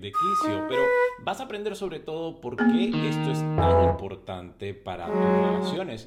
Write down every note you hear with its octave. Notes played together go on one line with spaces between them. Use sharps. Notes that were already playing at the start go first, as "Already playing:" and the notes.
D#6
D#4
B4
A#3 B3 G#4
D#3
F2 E3 D#4 E4
F#3 G#3